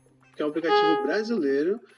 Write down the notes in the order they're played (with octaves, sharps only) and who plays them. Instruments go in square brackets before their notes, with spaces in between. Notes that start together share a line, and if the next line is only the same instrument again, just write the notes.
[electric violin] G#4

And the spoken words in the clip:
que é um aplicativo brasileiro